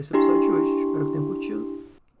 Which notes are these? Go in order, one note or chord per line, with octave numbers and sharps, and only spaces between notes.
D4 E4 G4 C6